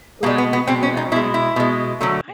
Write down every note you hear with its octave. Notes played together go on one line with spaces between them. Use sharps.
B2 G#3 A#3
B3
B3
B2 G#3 C4
C#4
D#4
B2 G#3 E4
E4
B2 G#3
D3 F#3 A3